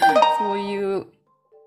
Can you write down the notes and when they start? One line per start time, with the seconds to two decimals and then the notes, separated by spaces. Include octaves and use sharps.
0.02 G5
0.09 A#4
0.16 D#5
0.22 A#5